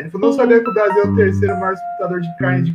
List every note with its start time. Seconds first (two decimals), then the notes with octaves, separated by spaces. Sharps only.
0.23 C#4
0.38 B3
0.66 E6
0.90 A#5
1.04 G2
1.49 F5
2.40 C3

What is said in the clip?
ele falou, não sabia que o Brasil é o terceiro maior exportador de carne de